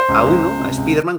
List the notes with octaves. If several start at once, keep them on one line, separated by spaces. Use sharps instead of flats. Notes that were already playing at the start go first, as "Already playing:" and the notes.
Already playing: C5
C#2
C#2
C#2
C3
C#2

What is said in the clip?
a uno, a Spider-Man,